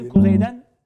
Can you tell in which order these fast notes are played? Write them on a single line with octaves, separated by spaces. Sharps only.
G3 G2 A3